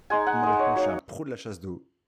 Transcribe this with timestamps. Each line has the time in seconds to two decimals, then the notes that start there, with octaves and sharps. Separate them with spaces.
0.10 G#3 D#4 G#5
0.26 F#5
0.43 G#3 D#4 D#5
0.59 C#5
0.76 F#3 A#3 D#4 C#5